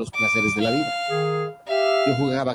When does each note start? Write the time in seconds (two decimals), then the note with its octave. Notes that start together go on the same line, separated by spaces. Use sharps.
0.15 D6
0.61 F5
1.10 D#3 G#4
1.68 G4 E5 F5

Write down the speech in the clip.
los placeres de la vida. Yo jugaba